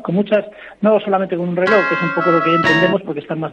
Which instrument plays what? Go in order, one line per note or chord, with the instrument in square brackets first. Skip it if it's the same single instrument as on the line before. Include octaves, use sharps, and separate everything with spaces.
[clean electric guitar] C#4 [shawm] C5
[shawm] E5
E5
[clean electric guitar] D2 E4 A#5 [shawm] C#5